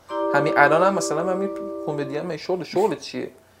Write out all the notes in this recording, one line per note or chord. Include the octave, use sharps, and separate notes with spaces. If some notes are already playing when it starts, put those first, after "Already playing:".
E4 G4 D5 A#5 C6 D6